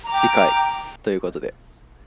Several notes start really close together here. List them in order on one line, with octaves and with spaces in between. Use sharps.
A#5 D6 G5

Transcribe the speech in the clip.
次回ということで、